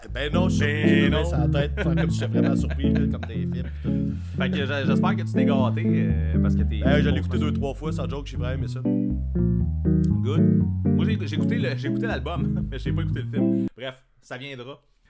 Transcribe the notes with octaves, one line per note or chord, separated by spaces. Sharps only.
A1
G2 E3 G#3 B3
G#2
F3 G#3 C4 E4
D2
C3 D#3
C#2
C#3 E3
A2
F3 A#3 D4
D2
C3 E3 A3 C#4
F2
C3 F3
D2
C3 E3 G#3 C#4
F2
C#3 F#3
G#2
D#3 F#3 A3
A2
F#3 A3 C4
A2
E3 A3
D#2
D3 G3
D2
C3 E3 G3 C4
F2
C3 F3 A3
G1
G2 E3
G1
F2 D3
B2
G3 B3 D4
C2
A#2 F3
D#2
D#3 F#3
G#2
D#3 F#3 A3
F#2
D3 G3 A#3
G#2
D#3 F#3 A3 C#4
B2
G#3 C#4 E4
D2
C3 D#3 G#3
G#1
G2 D#3
A#2
G3 C4 E4